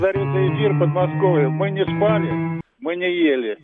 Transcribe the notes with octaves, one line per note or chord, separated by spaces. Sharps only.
C#3
D#3
D3
D#3
E3
E3
E3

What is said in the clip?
Благодарю за эфир Подмосковье. Мы не спали, мы не ели.